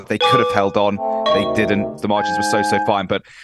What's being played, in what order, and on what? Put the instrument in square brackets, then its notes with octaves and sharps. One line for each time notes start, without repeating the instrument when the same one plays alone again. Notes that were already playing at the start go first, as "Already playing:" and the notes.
[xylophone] B4 G#5 D6
[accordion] A3 C4
[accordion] D2 C3 D#3 [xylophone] D#5 C#6
[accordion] G#2 G#5 G6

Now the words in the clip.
They could have held on. They didn't. The margins were so so fine, but